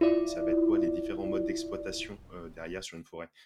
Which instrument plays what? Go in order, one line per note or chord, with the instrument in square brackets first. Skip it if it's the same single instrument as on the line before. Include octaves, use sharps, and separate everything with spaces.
[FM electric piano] E4 F4 D5